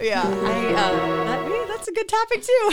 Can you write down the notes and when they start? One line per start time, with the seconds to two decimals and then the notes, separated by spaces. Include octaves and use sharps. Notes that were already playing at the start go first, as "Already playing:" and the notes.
0.23 G3 F#4 A#4 C#5 E5
0.41 G3
0.46 F#3
0.69 F3
0.91 E3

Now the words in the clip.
Yeah, I uh, that we that's a good topic too.